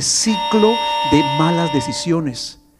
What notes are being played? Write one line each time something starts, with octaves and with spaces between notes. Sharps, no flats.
D4 A#5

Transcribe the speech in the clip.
ciclo de malas decisiones